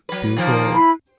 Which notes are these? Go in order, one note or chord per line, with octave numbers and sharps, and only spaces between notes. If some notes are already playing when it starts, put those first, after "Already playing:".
F#3 B4
D#2 F3 A#3
E4 B5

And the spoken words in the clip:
比如说